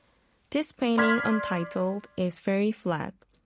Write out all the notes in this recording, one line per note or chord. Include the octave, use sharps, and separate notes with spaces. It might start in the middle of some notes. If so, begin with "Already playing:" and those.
D5 C6 F6 G#6 B6